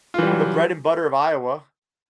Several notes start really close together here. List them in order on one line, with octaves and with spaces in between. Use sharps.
F4 E3 G3 G4 F#3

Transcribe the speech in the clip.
the bread and butter of Iowa.